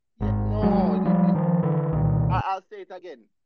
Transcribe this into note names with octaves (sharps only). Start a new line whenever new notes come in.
G#1 G#2
F#3 G#3
F3 G3
D#3 F3
D3 E3
C2 A#2 D#3